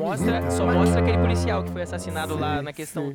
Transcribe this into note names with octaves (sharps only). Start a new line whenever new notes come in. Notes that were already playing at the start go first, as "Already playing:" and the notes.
F2
F#2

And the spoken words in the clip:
me mostra, só Mas- mostra aquele policial que foi assassinado Sim, lá na questão sim.